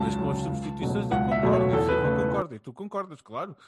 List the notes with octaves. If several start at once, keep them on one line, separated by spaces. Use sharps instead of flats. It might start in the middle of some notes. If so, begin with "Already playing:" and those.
Already playing: C#2 C#3 F#3 A5
C#3 F#3
C#2
B2 F#3 A3
C#2 F#5
E5
B2 F#3 A3
C#5
E2 A4
B4
C#3 A3 B4
B4